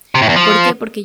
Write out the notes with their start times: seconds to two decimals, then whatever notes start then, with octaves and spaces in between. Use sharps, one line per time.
0.15 C3
0.22 A2
0.29 E2
0.36 F3